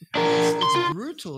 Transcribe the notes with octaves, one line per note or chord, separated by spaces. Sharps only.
D4 A#4
C6
F4